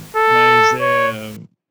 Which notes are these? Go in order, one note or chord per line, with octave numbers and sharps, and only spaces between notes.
A4
C#5